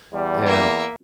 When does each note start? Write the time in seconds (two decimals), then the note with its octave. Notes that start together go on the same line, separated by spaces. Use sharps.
0.13 E2 G3
0.46 A#3 E5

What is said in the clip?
En